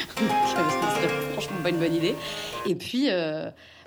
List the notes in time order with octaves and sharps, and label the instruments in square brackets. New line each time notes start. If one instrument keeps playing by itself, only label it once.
[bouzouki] A#3 C4 A#4
G#3 G#4
A#2 G4
F4
C4 G4
G#3 G#4
D3 A#3 A#4
A#3 A#4
A#3
D#3
D4
D#3
G#3
A#2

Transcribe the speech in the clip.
Donc, euh, ce serait franchement pas une bonne idée. Et puis, euh,